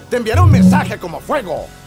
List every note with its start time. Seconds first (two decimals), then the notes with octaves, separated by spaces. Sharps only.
0.34 F#2
0.43 B2
0.52 F#3